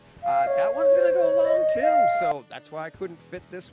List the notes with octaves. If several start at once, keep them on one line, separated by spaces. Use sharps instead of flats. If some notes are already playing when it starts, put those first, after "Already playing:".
F5
C#5
C#5
C5
C5
C#5
D#5
F5